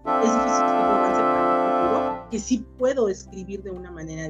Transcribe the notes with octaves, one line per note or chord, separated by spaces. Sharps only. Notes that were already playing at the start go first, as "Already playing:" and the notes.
F3 C4 D4 F4 A4 E5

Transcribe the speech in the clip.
es difícil que yo avance para un futuro que sí puedo escribir de una manera